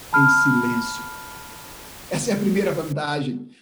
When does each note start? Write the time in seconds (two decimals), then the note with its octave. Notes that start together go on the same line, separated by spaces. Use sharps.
0.13 A5 B5 F6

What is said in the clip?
em silêncio. Essa é a primeira vantagem.